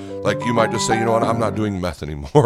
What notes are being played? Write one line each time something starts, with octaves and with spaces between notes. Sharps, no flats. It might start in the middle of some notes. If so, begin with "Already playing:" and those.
Already playing: G2
B4
D3 C5
B5
G3 G#5
B5
G3 G5
F5
G1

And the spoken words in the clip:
Like you might just say, you know what, I'm not doing meth anymore,